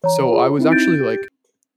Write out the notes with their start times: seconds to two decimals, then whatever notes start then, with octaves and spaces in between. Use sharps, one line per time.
0.04 E3 C#5 A#5
0.29 F4 G#4
0.59 C4 D#4 E4
0.72 G6 A6 D7
1.01 G4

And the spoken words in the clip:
So I was actually like,